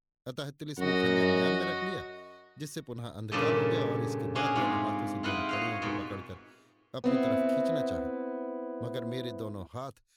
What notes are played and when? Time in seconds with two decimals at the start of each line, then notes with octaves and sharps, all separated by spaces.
0.78 F#2 F#4 D#5
3.31 G2 A#2 C#3 G4 A4 D#5
4.35 C#4 D4 G#4 D#5 F#5 G#5
4.56 G#2 C3 F4
5.23 E4 F4 D#5 F#5 G5
5.49 C#5 D#5 F5
5.82 G#2 B2
7.04 B3 C4 E4